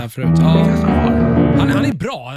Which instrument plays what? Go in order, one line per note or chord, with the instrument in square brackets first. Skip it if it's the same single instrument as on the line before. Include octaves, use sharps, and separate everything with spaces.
[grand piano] E2 [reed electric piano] E3
[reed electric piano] E3
[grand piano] E2 [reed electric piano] G3
[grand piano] G3 [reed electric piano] A3
[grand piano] E2
[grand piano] D2 [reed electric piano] A#3
[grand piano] D2 [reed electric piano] A#3
[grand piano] E1 [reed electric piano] F3
[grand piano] D3 [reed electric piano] F3
[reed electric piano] A2 [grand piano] C#4
[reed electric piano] A#2